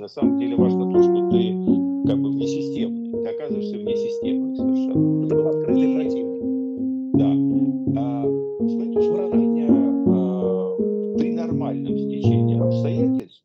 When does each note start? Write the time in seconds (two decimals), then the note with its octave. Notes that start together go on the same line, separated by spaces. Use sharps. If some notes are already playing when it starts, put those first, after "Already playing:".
0.22 C#4
0.58 F#3
0.94 F4
1.31 F#3
1.67 C#4
2.04 C#3
2.41 A#4
2.77 A#3
3.13 A#4
3.49 G#3
3.86 A#4
4.22 C4
4.59 C4
4.95 D#3
5.32 A#4
5.68 C4
6.05 A#4
6.41 C4
6.77 C4
7.14 C#3
7.51 C4
7.87 C#3
8.23 G#4
8.59 A#3
8.96 G#4
9.32 A#3
9.69 C#4
10.06 F#3
10.42 A#4
10.78 G#3
11.15 A#3
11.51 C#3
11.88 G#3
12.24 A#2
12.61 C5
12.97 C4